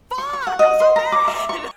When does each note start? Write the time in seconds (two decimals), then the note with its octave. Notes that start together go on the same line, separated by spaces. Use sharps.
0.18 C#6
0.33 C#6
0.47 F#5
0.59 D#5
0.80 C6
0.96 A#5
1.12 D6
1.28 E5
1.49 C#6